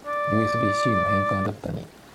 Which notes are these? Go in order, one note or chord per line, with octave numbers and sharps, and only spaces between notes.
D5